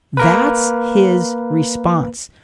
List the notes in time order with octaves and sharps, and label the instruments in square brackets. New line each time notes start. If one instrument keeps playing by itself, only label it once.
[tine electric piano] A#3 A#4 B4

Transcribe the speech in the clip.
That's his response.